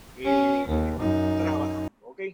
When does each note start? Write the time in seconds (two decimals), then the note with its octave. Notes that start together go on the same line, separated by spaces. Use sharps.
0.25 C#4
0.68 D#2
1.00 F#2 D#4